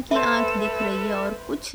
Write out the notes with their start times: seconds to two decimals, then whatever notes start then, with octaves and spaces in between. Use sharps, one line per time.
0.11 A4 B4 C5 E5 B5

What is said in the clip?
की आँख दिख रही है और कुछ